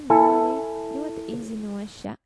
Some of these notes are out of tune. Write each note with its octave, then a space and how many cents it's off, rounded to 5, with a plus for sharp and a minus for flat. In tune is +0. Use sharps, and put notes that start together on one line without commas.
E4 +0 A4 +10 G#5 +0